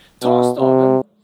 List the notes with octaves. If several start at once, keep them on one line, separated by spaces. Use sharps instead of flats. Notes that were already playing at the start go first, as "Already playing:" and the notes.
B2
C3